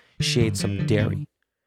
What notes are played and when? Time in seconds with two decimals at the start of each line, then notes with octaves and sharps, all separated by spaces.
0.20 D3 D#3
0.40 G2 D#3
0.59 G2 F3
0.79 D3 F3
0.99 G2 B3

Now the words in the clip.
she ate some dairy